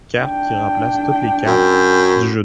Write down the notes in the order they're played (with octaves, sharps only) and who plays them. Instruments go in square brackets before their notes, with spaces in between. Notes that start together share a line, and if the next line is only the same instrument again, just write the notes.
[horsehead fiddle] D4 G5
[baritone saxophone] F#2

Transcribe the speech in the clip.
cartes qui remplacent toutes les cartes du jeu